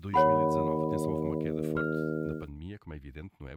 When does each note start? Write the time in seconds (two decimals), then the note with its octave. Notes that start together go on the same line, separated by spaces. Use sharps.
0.14 D#2 C#5 F#5 B5
1.77 F6